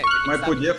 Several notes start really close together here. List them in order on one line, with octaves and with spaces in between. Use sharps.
C#6 F6 F#6